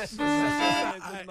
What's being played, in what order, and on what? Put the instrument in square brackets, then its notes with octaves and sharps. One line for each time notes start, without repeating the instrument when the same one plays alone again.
[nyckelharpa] D4
[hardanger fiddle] E4 F5